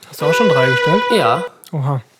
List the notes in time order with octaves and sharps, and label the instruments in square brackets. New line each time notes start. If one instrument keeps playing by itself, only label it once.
[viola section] B4